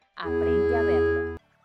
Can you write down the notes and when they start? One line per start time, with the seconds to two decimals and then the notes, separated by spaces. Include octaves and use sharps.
0.23 E2 E4 G#4
0.45 E2
0.66 E2
0.86 E2
1.07 E2